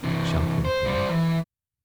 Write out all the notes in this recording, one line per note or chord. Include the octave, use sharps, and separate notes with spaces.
C3 E3
C5
G3 C5
E3